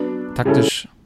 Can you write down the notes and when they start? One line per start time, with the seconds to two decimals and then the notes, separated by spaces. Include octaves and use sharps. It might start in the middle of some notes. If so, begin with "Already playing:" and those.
Already playing: F#3 B3 D4
0.45 C#3 G3 C#4 E4 A4